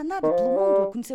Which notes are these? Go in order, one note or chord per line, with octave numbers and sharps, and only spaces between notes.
D#3
F3
G3